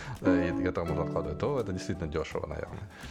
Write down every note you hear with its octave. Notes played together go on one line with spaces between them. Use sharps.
C#4 E4 C5 C#5
D3 F#3 E5